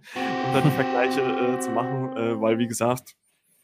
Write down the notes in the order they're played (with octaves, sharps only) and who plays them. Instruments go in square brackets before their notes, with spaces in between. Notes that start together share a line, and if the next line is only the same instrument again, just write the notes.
[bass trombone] C4 [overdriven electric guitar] F#4 G4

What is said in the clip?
um da die Vergleiche äh, zu machen, äh, weil wie gesagt,